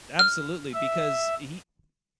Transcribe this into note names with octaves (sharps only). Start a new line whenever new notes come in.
F6
E5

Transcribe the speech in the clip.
Absolutely because he